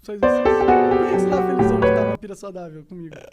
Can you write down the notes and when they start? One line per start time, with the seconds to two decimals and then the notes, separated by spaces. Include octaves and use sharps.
0.23 B3 C5 D5
0.45 G4 A4
0.61 G4
0.68 B3 F#4 G#4
0.91 G4
1.13 F#3 G4
1.32 G4
1.37 F#4
1.59 A2 G4
1.82 B4 C#5